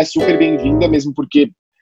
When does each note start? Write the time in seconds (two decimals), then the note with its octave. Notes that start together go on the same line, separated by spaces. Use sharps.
0.19 F#4 G#4 B4 D5 E5
0.63 A1